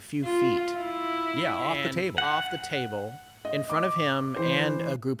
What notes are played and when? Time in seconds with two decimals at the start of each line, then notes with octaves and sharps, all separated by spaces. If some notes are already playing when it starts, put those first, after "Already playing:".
0.25 F4
0.79 E4
2.18 F#5
3.45 D#5
3.70 D6
4.36 E3 C5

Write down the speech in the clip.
few feet Yeah, off the table. off the table, in front of him and a group